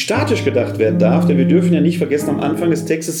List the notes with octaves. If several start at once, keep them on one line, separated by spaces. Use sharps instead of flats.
G#2 D4 C#7
F3
A1 G#3 D#4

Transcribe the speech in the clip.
statisch gedacht werden darf, denn wir dürfen ja nicht vergessen, am Anfang des Textes